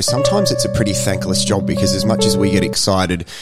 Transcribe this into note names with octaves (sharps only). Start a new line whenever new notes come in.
B2 D5
C#5
D5
B2
G3
B2
G3
G3
B2 C#5
G3
A4
B2